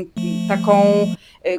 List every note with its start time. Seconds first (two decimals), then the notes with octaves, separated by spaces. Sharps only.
0.17 F3 A3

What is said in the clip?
taką y,